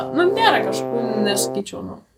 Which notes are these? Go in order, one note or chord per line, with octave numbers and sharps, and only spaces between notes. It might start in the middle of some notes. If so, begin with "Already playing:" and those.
Already playing: C3
F#2
G2
G#2
A2
A#2
B2
A#2
B2
A#2